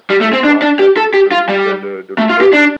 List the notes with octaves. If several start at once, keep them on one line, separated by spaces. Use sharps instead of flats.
G3
A3
C4
D4
D4
G4
A4
G4
F4
G3
A3
F4
G4
D4